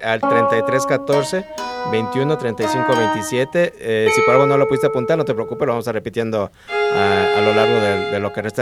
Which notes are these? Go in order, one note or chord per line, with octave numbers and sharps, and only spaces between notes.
C#4
D#4
B3 B4
D#4 F4 D#5
G5 A#5
A4 C#7
G#4 F5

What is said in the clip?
al 3314 21 35 27. si por algo no lo pudiste apuntar, no te preocupes, lo vamos a repitiendo a, lo largo de, de, lo que resta